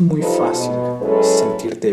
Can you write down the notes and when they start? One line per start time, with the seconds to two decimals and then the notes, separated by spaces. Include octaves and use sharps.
0.21 G3 D#4 F4 A4 B4 C5
0.54 B2
1.01 F#3 G#3 C#4 E4 A4 B4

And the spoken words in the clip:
muy fácil sentirte